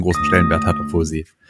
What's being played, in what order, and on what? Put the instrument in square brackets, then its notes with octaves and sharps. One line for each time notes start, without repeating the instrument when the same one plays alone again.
[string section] D2 [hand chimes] D#6 A#6